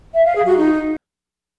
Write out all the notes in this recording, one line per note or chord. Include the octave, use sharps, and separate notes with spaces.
E5
F5
G#4
F#4
D#4